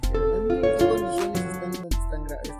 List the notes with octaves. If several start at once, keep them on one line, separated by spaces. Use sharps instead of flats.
A4
F4
C#5
F4
F#3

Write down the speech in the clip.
Y además, miren qué condiciones están donde están graves.